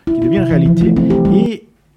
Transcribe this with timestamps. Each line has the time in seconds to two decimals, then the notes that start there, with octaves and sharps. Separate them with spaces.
0.07 E4
0.22 E4
0.37 C3
0.51 E3
0.66 F3
0.81 A3
0.97 C4
1.10 G4
1.25 G3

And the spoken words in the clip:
qui deviennent réalité. Et